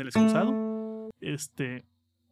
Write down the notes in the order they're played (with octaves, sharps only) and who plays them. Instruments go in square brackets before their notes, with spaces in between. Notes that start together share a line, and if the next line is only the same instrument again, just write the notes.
[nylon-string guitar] A3